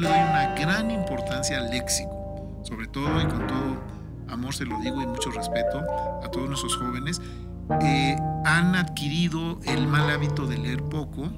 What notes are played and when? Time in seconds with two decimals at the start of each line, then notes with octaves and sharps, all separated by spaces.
0.03 F3 G3 F#4
3.05 G1 D#2 D#3 E3 B3 B4
3.39 G#2 C3 G3
4.70 D#4
4.86 C5
4.98 A#5
5.18 A4
5.36 F5
5.52 D5
5.67 C5
5.88 A5
6.06 C#5
6.32 F4
6.54 C6
6.72 E6
7.70 D#3 A#3 D#5 G5
9.67 D3 A#3 D#4
9.99 F3 A#4 B4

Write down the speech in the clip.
le doy una gran importancia al léxico, sobre todo y con todo amor se lo digo y mucho respeto a todos nuestros jóvenes. Eh, han adquirido el mal hábito de leer poco,